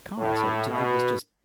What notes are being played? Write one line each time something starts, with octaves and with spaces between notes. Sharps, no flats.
A2
B2